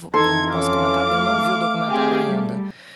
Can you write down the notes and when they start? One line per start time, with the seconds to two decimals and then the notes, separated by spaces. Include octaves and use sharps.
0.14 F2 E3 D#4 A4 C6 G#6
0.55 C#4 F5 D6
1.12 A3
1.88 C4 G4 G#4
2.24 G3